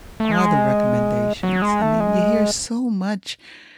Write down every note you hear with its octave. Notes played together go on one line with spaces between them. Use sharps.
A3
G#3
F#3
G#3
A3
G#3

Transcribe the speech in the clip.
are the recommendations? I mean, you hear so much,